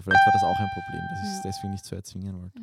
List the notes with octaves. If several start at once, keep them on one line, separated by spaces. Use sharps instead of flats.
G5 G6